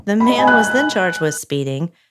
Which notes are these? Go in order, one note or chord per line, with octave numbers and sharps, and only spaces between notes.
B5
D#5
G#5
F#6